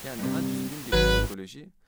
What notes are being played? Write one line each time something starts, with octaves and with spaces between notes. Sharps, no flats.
G2 C3
G#1 F#3 B4